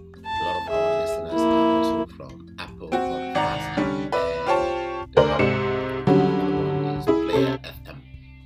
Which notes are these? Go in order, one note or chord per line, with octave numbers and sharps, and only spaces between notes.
A5
G#4 E5
A#3 E4
C4 F#4
G#1 D5 F#5 A#5
D3 G3 C#4
B4 D5 E5
F4 G4 C5 C#5 A5
D2 A#4 C5 D5 F#7
G#2 C3 C#7 E7
D3 F#3 G3 C#4
E4 G#4
C3 C#4 A4